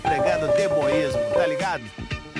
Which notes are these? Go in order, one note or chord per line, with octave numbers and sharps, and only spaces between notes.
G5
D5
D#5
D5
D5
D5
C5
D5
D5
C5